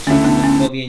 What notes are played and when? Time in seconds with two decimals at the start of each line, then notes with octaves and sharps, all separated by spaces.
0.07 D2 D3 A3 C#4 E4
0.25 B3 D4
0.43 C#4